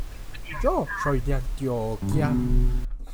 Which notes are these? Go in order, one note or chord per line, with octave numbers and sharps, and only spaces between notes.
G2
C#3
B2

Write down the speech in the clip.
Yo soy de Antioquia.